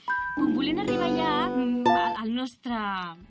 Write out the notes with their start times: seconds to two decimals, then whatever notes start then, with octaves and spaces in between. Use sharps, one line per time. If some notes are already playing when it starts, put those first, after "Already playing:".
0.08 B5 G6
0.37 G1 D4 D#4
0.88 B3
1.86 F4 F5 A5